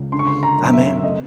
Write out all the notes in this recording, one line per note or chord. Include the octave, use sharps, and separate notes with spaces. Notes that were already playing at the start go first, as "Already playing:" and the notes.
Already playing: C#2
D3 C6
C#6
C6
A#5
F#2
E5
E5
A3 D#5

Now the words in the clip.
Amén.